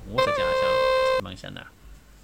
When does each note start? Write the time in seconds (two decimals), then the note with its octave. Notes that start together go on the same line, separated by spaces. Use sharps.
0.18 C5
0.27 D5
0.37 C5